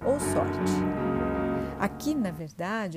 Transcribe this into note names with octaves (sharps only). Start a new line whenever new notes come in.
F#1
F#2 D3 F#3
F#1
F#2 D3 F#3
C#2
C#3 F#3 A#3
C#2
C#3 F#3 A#3
D2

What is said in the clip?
ou sorte. Aqui, na verdade,